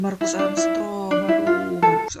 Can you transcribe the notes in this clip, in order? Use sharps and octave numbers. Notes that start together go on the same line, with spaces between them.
E4
D4
E4
D4
E4
F4
A4